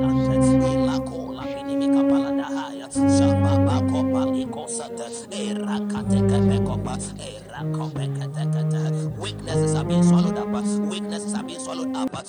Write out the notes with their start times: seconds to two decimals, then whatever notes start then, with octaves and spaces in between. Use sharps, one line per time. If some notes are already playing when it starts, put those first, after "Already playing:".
Already playing: C#2 C3 C4
1.40 C#4
2.94 G1 G2 C#4
3.72 C4
4.48 A#3
5.26 G#3
6.02 G#1 G#2 G3
7.57 D#3
7.96 C#3
8.34 D#3
9.11 G#1 G#2
9.49 D#3
9.88 F3
10.26 G#3
10.64 G#3
11.41 C4